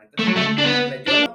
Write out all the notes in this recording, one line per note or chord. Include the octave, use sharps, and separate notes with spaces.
A3
F#3
A3
D4
B3
D4